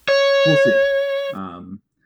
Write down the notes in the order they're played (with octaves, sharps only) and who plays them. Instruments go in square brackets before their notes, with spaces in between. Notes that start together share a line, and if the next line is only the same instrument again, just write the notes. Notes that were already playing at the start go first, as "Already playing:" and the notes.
[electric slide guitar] C#5